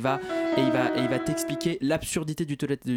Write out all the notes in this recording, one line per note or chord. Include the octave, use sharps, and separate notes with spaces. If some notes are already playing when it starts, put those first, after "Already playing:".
F#4
E4
D#4
F#4
E4
E4